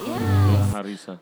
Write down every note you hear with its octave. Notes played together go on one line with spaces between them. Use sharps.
G2 B2